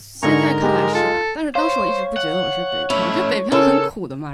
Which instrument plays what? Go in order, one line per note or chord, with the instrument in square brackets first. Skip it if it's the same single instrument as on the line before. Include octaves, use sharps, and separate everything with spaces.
[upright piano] G#2 D3 D#4 [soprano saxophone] A#4 [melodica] G#5 A#5 C#6
[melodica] G#3 [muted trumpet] G4
[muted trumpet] F4 [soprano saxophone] A4
[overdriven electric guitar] C5 [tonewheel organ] C#5 [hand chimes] F5
[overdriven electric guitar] F#5
[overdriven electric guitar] A3 C#4 [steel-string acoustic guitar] E4
[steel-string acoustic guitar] C#3 [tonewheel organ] C#4 [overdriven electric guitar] A4 [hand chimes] A#4 E6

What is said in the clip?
现在看来是吧？但是当时我一直不觉得我是北漂，我觉得北漂很苦的嘛。